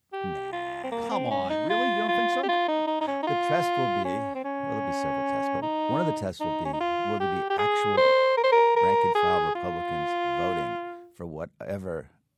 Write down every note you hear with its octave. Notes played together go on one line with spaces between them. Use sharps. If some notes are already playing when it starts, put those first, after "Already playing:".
G4
F4
C4
A#3
C4
C#4
D#4
F4
F4
G4
F4
D#4
D#4
D#4
C#4
D#4
F4
C#4
C4
C#4
D#4
D#4
C#4
D#4
F4
G4
G4
G#4
C5
A#4
C5
A#4
A#4
G#4
F4